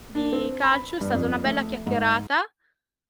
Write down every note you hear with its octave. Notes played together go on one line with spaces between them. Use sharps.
D4
C4
B5
G2
F2
A3
G#2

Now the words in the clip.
di calcio, è stata una bella chiacchierata.